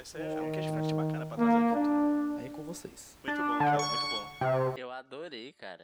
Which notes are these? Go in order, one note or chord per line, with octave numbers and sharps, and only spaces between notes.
D#3
A#3
D4
D4
D3
C#6
C3